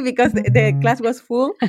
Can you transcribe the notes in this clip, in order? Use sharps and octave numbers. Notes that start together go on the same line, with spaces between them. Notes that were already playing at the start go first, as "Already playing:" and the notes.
A3
G#3
B2
C#3